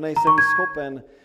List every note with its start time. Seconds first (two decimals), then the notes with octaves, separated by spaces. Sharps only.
0.16 A#5
0.27 C#6
0.38 G#6